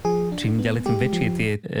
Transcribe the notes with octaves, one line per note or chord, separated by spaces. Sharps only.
F3 G#4
D4
B3
G#3 G4
F3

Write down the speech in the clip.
čím ďalej, tým väčšie tie e,